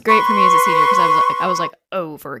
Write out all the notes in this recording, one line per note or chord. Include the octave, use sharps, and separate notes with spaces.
B4 C6 C#6